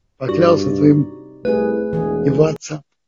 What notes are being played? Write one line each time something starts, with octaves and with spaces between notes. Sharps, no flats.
G2 F#4 D5
C3 D#4
C2 A3 E4 G#4 B4
E1 E3 G#4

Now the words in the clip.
поклялся твоим его отцам.